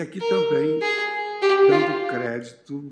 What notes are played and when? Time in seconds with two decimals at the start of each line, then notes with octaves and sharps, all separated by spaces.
0.20 A#4
0.82 G#4
1.42 G4
1.71 F4